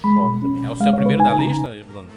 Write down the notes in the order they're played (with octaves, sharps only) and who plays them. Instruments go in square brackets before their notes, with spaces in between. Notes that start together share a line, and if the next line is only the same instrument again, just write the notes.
[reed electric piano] G#3 B5
B2
C#4
B2
G#3 F5
C#5
C#3
B4
D#4 G#5
C#3 A#5